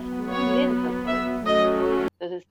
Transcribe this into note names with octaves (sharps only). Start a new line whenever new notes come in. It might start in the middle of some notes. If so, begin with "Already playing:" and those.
Already playing: F#3 B3
C#5
E5
F#3 A3 C#4 D#5